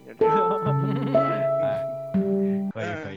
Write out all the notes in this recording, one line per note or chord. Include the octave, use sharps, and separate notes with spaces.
A4
C#3
E5
G3